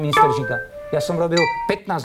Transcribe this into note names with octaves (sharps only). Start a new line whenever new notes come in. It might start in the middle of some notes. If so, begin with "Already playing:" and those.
A4 B5 D6
C5
D5
A#5 B6 D7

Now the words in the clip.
minister Žiga. Ja som robil 15